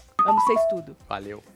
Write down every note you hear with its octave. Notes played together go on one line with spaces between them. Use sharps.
D#6
A5
B5
C#6
E5